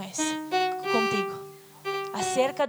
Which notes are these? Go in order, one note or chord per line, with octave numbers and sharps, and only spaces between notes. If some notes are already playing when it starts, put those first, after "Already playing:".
D#4
F#4
G4
G4
F#4